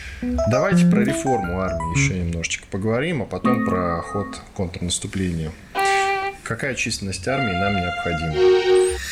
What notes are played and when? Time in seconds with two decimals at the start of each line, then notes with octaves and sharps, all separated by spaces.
0.22 B3
0.38 E5
0.53 D#5
0.72 F3
0.92 G#3
1.08 E4
1.27 G5
1.44 F6
1.68 E5
1.80 B5
1.95 C#3
3.44 A3 C4 C#6 D#6 A#6
5.75 G4
7.26 F5
8.29 F#4 A#4 G5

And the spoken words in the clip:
Давайте про реформу армии еще немножечко поговорим, а потом про ход контрнаступления. Какая численность армии нам необходима?